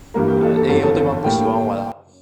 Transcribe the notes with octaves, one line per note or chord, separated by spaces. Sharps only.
G2 E3 G3 A#3 A#4
G4
A4
A4
G4
G1 F2 E3 A4
A4
A4
A2 G3 A#3 G5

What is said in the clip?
呃，哎呦，对方不喜欢我了，